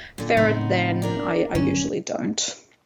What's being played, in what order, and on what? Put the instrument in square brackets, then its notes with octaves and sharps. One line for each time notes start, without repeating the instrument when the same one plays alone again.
[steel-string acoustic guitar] A#2 D3
[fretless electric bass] A2 C#3 [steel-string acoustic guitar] B3 C4 D#4
[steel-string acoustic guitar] D4 A#4 D5
[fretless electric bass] G2 D3 F#3 [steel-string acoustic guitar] C#4